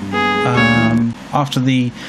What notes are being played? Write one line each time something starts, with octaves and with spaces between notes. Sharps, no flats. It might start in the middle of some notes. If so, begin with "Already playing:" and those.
Already playing: G2
B3 G#4
G#3
D2 C#5
E3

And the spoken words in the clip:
um, after the